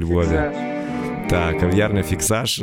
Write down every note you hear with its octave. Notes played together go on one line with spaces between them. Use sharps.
D3 G3 B3 D4
F#3 B3 D4
D#2 D3 F#3 B3
A2 F#3 A#3 D#4 G4
D#2 D3 F3
D#2 D#3 G3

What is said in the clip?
Львові. фіксаж. Так, кав'ярня фіксаж,